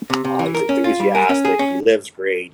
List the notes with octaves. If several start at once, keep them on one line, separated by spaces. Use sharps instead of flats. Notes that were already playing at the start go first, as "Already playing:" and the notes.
C3
C3
E3
A#4
C#4
F4
G3
A#4
C#4
G#4
C#4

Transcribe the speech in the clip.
uh, he's enthusiastic. He lives great.